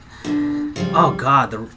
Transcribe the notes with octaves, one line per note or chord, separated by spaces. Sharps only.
E2 B2 D3
C#3 F3 G3